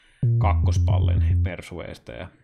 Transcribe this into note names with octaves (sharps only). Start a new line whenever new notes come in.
A#2
E2
F2
F2
F#2
F2
E2
F2